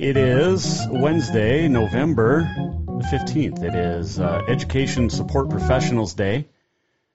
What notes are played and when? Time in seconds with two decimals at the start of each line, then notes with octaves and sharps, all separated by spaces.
0.15 G#2 E5
0.31 D#3 F#3
0.47 G#2
0.64 D#3 F#3
0.79 A2 F5
0.95 F3 F#5
1.12 A2 G#5
1.28 F3
1.44 F2
1.59 C3 F3
1.76 F2 G#5
1.92 C3 F3
2.08 F#2
2.24 C#3 F3
2.40 F#2 G#5
2.56 C#3 F3
2.72 E2
2.88 B2 F#3
3.04 E2 G5
3.20 B2 F#3
3.36 A2
3.52 F3
3.68 A2 F5
3.85 F3
4.01 G2
4.16 D3 F#3
4.24 D5
4.32 G2 C#5
4.48 D3 F#3
4.65 E2
4.81 C#3 F#3
4.97 E2 C5
5.12 C#3 F#3
5.29 D#2
5.45 D#3 F#3
5.61 D#2 F#4
5.77 D#3 F#3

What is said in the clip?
It is Wednesday, November the 15th. It is uh, Education Support Professionals Day.